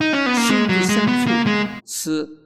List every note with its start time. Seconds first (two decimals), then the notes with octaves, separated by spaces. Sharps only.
0.01 D#4
0.13 C#4
0.26 B3
0.37 A#3
0.50 G#3
0.69 F#3
0.89 G#3
1.08 B3
1.27 A#3
1.47 G#3